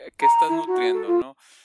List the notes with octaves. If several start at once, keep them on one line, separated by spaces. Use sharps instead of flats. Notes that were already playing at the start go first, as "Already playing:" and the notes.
A#5
E4
F#4
A4
F4